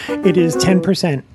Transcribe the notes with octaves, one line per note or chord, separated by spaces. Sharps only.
D4 B4
D4 G4
B3
C4 F#4
E3